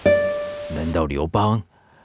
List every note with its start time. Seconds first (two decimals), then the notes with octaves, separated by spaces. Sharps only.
0.06 D5